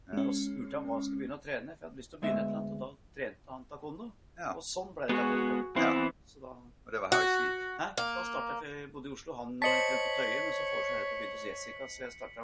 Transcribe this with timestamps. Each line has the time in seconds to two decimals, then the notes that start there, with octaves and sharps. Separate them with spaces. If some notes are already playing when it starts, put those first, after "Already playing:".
0.13 G#3 C#4
2.22 D2 G#3 B3 E5
5.09 G#3 B3 F#4 G#4
5.76 E3 B3 C4 E4
7.12 F#4
7.98 A#3
9.62 C5 C#5 D#5 A5 B6 C#7 F#7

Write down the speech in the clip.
Ja. Og spurte han hva jeg skulle begynne å trene, for jeg hadde lyst til å begynne et eller annet. Og da trente han taekwondo. Ja. Og sånn ble det taekwondo. Ja. Da, og det var her i Ski? Nei, da starta jeg, for jeg bodde i Oslo. Han trente på Tøye, men så foreslo jeg at jeg begynte hos Jessica, så jeg starta